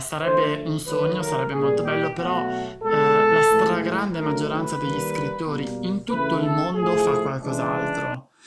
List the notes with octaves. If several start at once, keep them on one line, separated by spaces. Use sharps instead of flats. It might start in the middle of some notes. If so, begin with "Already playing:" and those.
D3 F3 A3 C5
D#3 F#3 A3 B4
A#4
A#2 G3 A#3 G#4
G4
B2 F#3 A3 F#4
B2 G#3 A4
A2 E3 G#3
D3 F#3 A3 A#4
B4
D#3 G3 A#3
B2 G3 A#3
C#3 E3 A3 B4
A4
A2 F3 A3 G#4
C#3 E3 G#3 D4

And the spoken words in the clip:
sarebbe un sogno, sarebbe molto bello, però eh, la stragrande maggioranza degli scrittori in tutto il mondo fa qualcos'altro.